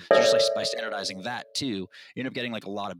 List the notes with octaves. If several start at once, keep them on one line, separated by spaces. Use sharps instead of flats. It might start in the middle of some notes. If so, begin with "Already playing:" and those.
A4 A#4 C#5 D5 E5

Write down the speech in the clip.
so just like by standardizing that too you end up getting like a lot of